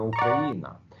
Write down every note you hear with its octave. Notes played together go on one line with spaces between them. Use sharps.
D5 F#5 A#5 C#6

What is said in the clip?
Україна.